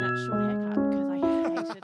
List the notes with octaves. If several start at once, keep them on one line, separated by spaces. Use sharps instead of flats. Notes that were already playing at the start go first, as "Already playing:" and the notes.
Already playing: B2 E6 G#6
G#3
C#4
E4